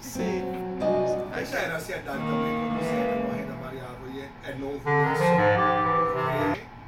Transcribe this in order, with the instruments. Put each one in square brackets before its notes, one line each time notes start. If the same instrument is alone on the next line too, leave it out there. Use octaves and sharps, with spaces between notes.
[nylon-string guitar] F#3 C4
C3 D4 F#4 D#5 G#5
[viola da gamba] D#3 A#3
E3 G#3 A#3
[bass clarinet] D3
D#3
F3
G#2
G4
E3
C3
G2